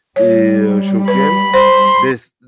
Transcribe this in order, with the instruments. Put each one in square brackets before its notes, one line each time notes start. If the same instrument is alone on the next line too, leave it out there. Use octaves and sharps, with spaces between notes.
[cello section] G3 [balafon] C#5
[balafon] B4 [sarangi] B5
[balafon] C5 [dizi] C6